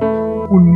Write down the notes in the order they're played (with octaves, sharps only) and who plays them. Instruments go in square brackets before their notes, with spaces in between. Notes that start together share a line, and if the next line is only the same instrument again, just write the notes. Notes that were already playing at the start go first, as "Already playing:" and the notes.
[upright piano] A3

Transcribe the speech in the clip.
un